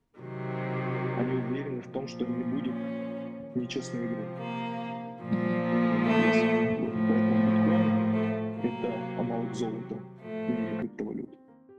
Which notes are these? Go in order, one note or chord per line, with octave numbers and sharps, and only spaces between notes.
C3 D#3 F#3
A#2 F3
C#4
C3 F3
A#3
A#2 F3
A3
A2 F3
A#3
A3
C3 F#3 A#3
A2 F3 A3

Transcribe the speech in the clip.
они уверены в том, что не будет нечестной игры. Uh-huh. Именно здесь. Вот. Поэтому биткоин— это аналог золота в мире криптовалют.